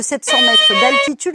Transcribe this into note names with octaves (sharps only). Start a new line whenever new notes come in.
D#5
C#5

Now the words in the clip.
700 mètres d'altitude.